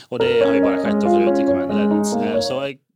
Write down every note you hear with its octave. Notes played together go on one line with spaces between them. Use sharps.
A#4
C#4
D#5
G#3
F4
C#4
C#5
G#3
D#4
A#3
C#5